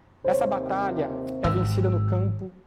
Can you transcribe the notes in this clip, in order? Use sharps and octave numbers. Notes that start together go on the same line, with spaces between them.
D#2 C3 C5 C#5
G#1 E6